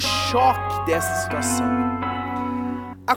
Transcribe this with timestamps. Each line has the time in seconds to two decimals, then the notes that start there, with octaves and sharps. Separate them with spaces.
0.04 C#4 C5 D#5
0.39 G#4 C#5
0.92 F3 E5 F#5 C#6 G6
1.30 B3 C4 F4 A4 B4
2.02 F#3 B3 C#4 B5 E6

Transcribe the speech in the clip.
choque dessa situação. A